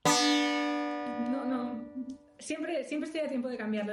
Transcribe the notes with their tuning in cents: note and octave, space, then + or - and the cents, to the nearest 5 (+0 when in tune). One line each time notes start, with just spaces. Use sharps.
B3 -25 D4 +0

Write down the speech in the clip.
No, no. Siempre, siempre estoy a tiempo de cambiarlo.